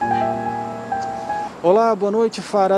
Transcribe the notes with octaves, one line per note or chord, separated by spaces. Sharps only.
A#2 G3 A#3 G#5
G5
E5
G5
G#5
G5
G#5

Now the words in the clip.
Olá, boa noite, Fara.